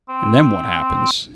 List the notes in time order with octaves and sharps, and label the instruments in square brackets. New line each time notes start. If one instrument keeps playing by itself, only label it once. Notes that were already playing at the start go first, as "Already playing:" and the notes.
[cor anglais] C4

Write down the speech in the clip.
And then what happens?